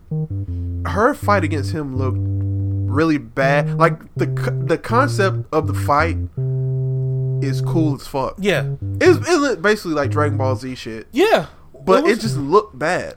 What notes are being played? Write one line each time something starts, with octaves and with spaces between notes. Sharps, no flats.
D#3
G2
F2
G2
G2
D#3
C3
A#2
G2
F2
C3
C#3
G2
G#2
G#2
C3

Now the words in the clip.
her fight against him looked really bad. Like the the concept of the fight is cool as fuck. yeah, It's, it looked basically like Dragon Ball Z shit, yeah. but was- it just looked bad.